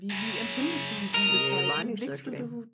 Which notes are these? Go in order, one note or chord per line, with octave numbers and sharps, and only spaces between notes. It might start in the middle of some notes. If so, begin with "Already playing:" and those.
F#2 C#3
A#4 D#5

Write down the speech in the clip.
Wie, wie empfindest du diese Nee, Zeit? war wie nicht so blickst du schlimm.